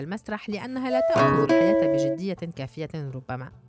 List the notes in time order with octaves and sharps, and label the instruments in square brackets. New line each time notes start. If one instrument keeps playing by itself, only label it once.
[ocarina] E5
[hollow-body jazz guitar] B1 A2 C#3
[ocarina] A4
[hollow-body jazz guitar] E4 [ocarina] C#5